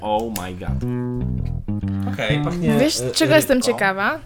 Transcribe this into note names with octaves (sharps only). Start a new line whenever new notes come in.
C2
B2
B1
E1
G#2
G2
D3
F3
A3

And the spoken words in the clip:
Oh my god. Okej, pachnie Wiesz, e, czego jestem ciekawa?